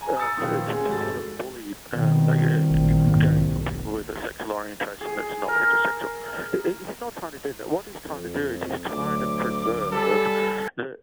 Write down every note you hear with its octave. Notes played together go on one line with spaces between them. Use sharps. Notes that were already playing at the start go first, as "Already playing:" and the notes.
G#5 A#5
D#6 E6 A6 C#7
A#2 D#3 F3 B3
G#3 C#4 G#4
F1 G#2 F#4 A4 A6
C2 B2 D#3
A1 A#2
F1 B1 G#2 A#3
G#4
A#4
F2
D2 D3 F#3 D6
G3 A4 F#5 G#5 B5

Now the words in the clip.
uh, to, to, to, sort of bully um, uh, gays or people with a sexual orientation that's not heterosexual. He's not trying to do that. What he's trying to do is he's trying to preserve the